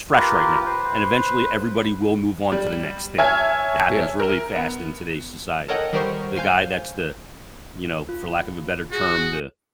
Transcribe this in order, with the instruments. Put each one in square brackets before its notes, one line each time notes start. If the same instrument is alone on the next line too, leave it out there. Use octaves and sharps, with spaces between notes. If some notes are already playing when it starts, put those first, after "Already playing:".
[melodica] F4 G4 A#4 B4
B4 C5
[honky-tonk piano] G3
C#5 E5 G#5 A5 F6 G#6
A#4
B3
[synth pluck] A4 A#4 C#5 D#5 F#5 G5
D#3 G3 G4 A#4 C5 C#6
C5 F5 G#5 G6
[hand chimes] F4
[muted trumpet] F#4 [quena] G#4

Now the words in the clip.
fresh right now, and eventually everybody will move on to the next thing. It happens yeah. really fast in today's society. The guy that's the, you know, for lack of a better term, the